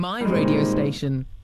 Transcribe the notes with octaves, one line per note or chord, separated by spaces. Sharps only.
A#2 D#3 G3 G#3 C4